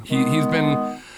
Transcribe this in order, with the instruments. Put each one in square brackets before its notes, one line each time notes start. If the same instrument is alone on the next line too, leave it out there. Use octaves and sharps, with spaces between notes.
[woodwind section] D#3 G#3 B3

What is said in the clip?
He he's been,